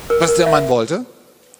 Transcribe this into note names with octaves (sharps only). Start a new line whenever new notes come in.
A#4
A#4
E5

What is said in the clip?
was der Mann wollte.